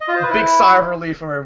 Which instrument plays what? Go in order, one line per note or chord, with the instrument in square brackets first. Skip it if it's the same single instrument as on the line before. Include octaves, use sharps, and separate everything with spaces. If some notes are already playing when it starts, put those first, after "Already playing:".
[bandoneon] D#5
F4
C5
B4
E4